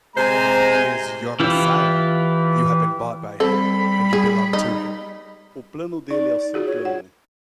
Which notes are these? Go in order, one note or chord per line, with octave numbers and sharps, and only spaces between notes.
C3 G#3 C5 G#5 A#5
E3 E4 F4 G4
G3 C4 A4 B5
G#4
D#4
D#4 D5
F4 F#4 G#4
C#5
F#5